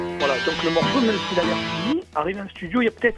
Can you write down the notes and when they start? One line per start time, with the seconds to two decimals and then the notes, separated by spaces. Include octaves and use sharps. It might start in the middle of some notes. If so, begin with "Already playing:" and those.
Already playing: F2 F3
0.21 G3
0.51 E3
0.82 G2 G3
1.43 A2 A3